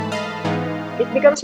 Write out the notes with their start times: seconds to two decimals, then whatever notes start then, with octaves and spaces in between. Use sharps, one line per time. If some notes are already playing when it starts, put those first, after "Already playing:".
Already playing: G#2 E3 A3 A5 B5
0.12 D#5 F5
0.45 G#2 E3 G#3 B3 D#4